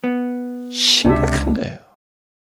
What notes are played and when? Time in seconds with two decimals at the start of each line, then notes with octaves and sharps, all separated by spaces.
0.04 B3
1.04 C#2 C3 D4 E5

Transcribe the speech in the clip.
심각한 거예요.